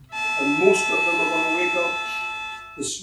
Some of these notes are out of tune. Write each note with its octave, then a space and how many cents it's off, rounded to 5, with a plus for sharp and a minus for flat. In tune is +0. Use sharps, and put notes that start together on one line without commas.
E5 +5 A5 -25